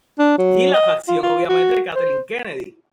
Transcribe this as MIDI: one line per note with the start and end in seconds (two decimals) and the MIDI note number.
0.19 0.37 62
0.38 0.71 54
0.74 0.95 75
1.08 1.18 65
1.23 1.43 65
1.49 1.83 66
1.95 2.19 72